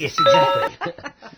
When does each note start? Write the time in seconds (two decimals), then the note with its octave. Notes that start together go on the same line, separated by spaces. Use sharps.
0.18 E6
0.26 C#5
0.34 A#5